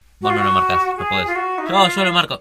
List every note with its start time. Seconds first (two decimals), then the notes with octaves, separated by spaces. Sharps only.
0.22 F#4
0.30 F4
0.38 F#4
0.97 G#4
1.27 F4
1.36 F#4
1.58 D#4
1.66 E4
1.74 F4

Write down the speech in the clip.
vos no lo marcás, no podés. Yo, yo lo marco.